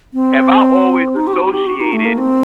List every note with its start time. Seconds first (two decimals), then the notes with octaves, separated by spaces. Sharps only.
0.14 C4
1.16 D#4
1.27 G4
1.33 F#4
1.51 G4
1.67 F#4
1.80 D#4
1.93 A3
2.05 A#3
2.18 C4